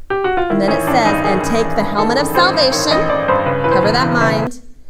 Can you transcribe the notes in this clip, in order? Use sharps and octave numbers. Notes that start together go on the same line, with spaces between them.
G4
F#4
F4
D#3 E4
A1 C#4
A1 D4
G2 D#4
D#3 G#4
A1
A1
G2
D#3 A4
A1
A1 C5
G2
D#3 C#5
A1 D#5
A1 D5
G2 C5
C#3 B4
E3 B4
C5
E1
E2
C#3 E5